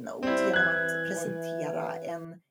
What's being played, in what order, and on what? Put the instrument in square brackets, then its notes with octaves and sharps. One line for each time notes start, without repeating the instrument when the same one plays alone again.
[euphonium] G3 [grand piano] C4 E4
[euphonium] E3 [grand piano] F#6 G#6